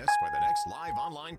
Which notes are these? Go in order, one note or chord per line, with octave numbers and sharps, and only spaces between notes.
G#5